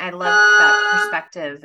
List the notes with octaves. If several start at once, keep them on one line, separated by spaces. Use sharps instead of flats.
G#4 G#5 F#6